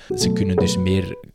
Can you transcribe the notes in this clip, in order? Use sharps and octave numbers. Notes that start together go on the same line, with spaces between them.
F#4
B2 F#3 A3 A4
B2 F#3 A3 B4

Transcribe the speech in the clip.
Ze kunnen dus meer